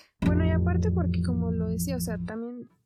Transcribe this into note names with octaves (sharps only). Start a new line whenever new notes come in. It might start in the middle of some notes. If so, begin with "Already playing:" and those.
A1 F2